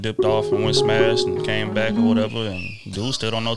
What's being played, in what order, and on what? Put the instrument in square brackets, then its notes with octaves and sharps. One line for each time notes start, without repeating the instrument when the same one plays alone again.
[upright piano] F#4
[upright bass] D#3 [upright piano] G#4
[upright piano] F#4
[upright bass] C#3
[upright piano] G#4
[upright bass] B2 [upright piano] F#4
[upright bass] D#3
F#3
G#3
G#3
A#3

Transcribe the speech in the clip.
dipped off and went smashed and came back or whatever, and dudes still don't know